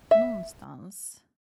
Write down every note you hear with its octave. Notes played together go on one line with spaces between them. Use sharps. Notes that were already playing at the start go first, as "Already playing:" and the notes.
E5